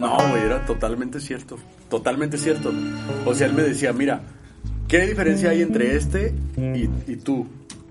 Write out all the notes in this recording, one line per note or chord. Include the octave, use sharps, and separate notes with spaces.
C#3 C#4
D1
A2 D4 F6
C#3
G#1
G3
A3
C#2
C3
B1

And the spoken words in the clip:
No, güey, era totalmente cierto. Totalmente cierto. O sea, él me decía, mira, ¿qué diferencia hay entre este y, y tú?